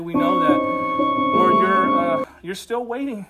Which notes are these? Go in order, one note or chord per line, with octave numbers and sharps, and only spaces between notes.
C4 D4 C#6
C#4 D#4
C#4 D#4
C4 D4
G#3 A#3
G3 A3
C#4
C4 D4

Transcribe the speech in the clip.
We know that, Lord, you're uh, you're still waiting.